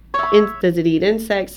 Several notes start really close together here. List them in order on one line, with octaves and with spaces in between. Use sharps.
C#5 E5 B5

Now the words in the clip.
in, does it eat insects?